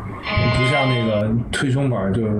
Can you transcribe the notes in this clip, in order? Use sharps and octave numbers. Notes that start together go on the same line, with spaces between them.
G#3 C6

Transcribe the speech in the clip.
不像那个推胸本就